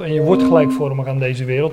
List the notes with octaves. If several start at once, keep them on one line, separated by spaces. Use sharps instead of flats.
A#4
D#5
C4